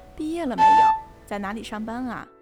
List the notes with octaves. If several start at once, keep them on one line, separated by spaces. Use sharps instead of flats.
A5